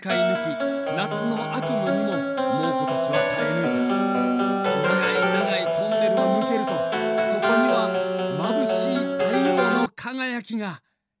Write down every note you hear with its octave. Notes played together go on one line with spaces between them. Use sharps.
A#3 E5 F#5
E4
C#4
D#3
G#3
D#3
E3
C#4
C#4
C4
C4
E3
D4 B4 C#5
A#3
B2
G3
B2
G3
F#3 A4 B4
A#4 C5
D4
A4 B4
F#3 A#4
G4 A4
E3
E3
A3
C4
C4
E3
A3 E4 F#4
E4 F#4
A3 F4 G4
F#3
F#3
F#3
A3
F#3
C#4
F#3 G#4
G4
F#3 F#4
F4 G4
B3